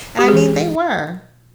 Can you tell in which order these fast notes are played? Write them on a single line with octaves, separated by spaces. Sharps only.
G4 G#3 G#4 E3